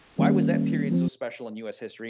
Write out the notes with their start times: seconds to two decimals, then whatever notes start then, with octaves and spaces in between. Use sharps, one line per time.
0.19 D#3 G3 A#3 C#4
0.92 F3 C4